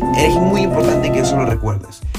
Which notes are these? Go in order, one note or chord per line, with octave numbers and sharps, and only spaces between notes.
C#2 C3 F3 A5
E5
C#2 C3 F3 D#5
E5
D#5
F5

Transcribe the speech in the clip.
Es muy importante que eso lo recuerdes.